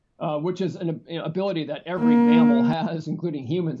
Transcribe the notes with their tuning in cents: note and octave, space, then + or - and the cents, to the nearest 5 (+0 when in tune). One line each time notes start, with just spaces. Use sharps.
A#3 +25